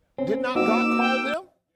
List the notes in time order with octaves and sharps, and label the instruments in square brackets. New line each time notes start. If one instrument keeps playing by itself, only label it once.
[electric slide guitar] C4 [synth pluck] C#4
[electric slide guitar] A#3 [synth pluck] C4 D#4 F#4 [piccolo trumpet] D6 [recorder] E6
[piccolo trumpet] G5